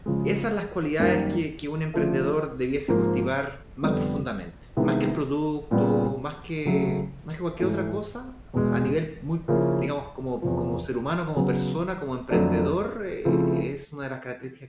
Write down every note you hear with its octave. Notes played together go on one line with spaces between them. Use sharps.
C#3 F3 G#3
F#2 D#3 G3 A#3
D3 F3 A3
G#2 F3 A#3
F2 D3 G3 B3
C3 D#3 G#3 B3 E4
A#2 G3 B3
C#3 F#3 A3
G#2 E3 A3
E2 B2 G#3
C#3 F3 A#3 C#4 E4
E2 C3 F3
C#3 F#3 B3
F2 D3 F#3 A3 D4
C#3 F3 A3 C4 E4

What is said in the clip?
esas son las cualidades que, un emprendedor debiese cultivar más profundamente. Más que el producto, más que, más que cualquier otra cosa, a nivel muy, digamos, como, como ser humano, como persona, como emprendedor, eh, es una de las características